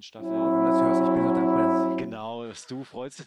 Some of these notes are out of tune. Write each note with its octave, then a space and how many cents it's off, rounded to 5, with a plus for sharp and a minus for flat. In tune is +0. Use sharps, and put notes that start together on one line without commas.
F#3 +0 C4 +45 E4 +0